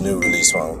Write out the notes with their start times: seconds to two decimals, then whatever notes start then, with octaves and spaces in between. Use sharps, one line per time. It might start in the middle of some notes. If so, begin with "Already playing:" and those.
0.22 C7